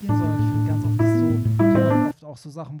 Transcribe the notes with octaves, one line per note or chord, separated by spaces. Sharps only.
A2 D4
A2
A2
A2
A2
A2
A2 E4
B3
A2
A2
G3 E4
A2 C4
B3 D4